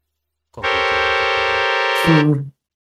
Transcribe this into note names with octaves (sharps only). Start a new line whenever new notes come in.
G4 A4 A#4 C5 C#5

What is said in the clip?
kompetitivna, tako da... Mm.